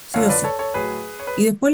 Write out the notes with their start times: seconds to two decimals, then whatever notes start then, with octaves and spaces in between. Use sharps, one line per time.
0.14 F#2 D3 F3 C#5 F5
0.29 B4 D5
0.44 A4 C#5
0.59 A4 C#5
0.74 A2 F#3 G#4 B4
1.20 C#5
1.27 B4